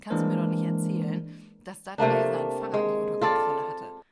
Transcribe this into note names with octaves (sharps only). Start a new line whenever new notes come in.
E3 G#3 A#3 D4 A#4 C5
C3 A3 A#3 D4
G#3
F4 A4 D5